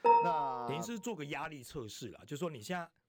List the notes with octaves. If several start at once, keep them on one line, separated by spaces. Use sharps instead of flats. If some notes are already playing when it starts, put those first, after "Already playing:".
A#4 A#5